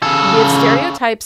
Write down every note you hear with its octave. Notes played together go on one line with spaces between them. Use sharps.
C#3 A4